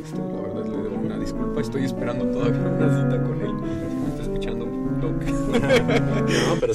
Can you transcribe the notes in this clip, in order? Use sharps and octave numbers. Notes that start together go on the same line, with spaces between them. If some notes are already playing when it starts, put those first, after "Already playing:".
Already playing: D#3
F#3
D4
A3
G2
E3
C#4
A3
A#2
F#3
D4
B3
C#3
F#3
C#3
B3
D#3
G#3
E4
C4
D3
G3
D#4
C4
C#3
E3
C#4
G#3
E2
C#3
A3
E3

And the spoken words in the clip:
esto, la verdad le debo una disculpa, estoy esperando todavía una cita con él, si me está escuchando, Doc, no pero